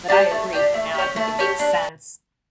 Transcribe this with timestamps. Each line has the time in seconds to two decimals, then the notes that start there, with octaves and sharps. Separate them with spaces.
0.08 D4 G4 A5
0.31 A3
0.53 D4 G4
0.74 A3
0.95 C#4 G4
1.16 A3 A5
1.39 C#4 G4
1.59 D4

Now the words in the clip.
But I agree for now, I think it makes sense